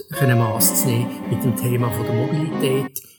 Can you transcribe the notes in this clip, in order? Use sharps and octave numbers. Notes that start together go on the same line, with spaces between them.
F4 C#5
F#3 G#3 C4 D4
G3 A3 C4
C3 D#4 G#4
D#3 G#3 A#3 C4 F#4